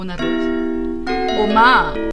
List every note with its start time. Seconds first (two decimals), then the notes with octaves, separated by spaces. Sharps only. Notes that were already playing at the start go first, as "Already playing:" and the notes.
0.19 B3 E4 G4 E5
1.07 C4 F#4 A4 F#5
1.29 E5
1.50 D5
1.94 A3 E4 A4